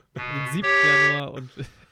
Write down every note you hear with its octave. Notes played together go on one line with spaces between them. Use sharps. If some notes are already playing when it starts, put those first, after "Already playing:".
B2
G4 C#5